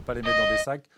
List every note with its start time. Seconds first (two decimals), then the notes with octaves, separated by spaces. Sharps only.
0.24 D#5